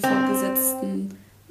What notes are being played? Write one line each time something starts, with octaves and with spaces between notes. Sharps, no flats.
C4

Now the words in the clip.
Vorgesetzten